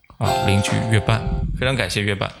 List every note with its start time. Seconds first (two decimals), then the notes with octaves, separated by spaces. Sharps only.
0.25 C3 F4 C5 F5 G5 A5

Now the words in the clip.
啊，邻居月半，非常感谢月半。